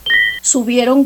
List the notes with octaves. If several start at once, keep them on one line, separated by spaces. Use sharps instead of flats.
A#6 B6 G7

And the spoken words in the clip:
subieron